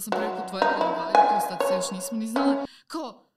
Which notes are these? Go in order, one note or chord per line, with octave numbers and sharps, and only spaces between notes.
F#3
D#4
E4
G#5
C#5
C#4